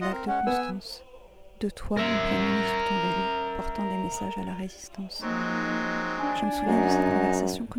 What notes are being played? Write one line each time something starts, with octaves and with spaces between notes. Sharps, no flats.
F4 D#5 F#5
C4 A#4
G#3 C#4 F#5
B3 G#5 E6
A#4 E5
F3 F#3 G#3 A#3 C4 D#4
D4 G#5
F#2 D#4 F#4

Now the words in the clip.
lac de Constance, de toi en pleine nuit sur ton vélo, portant des messages à la résistance. Je me souviens de cette conversation que